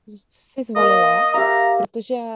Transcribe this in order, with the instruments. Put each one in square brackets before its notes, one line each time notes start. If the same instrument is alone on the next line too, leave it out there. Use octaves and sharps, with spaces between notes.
[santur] A#3 [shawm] D#5
[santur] G4 E5 F5 [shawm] A#5